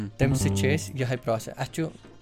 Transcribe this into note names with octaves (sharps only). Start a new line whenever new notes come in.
B2
C3
G2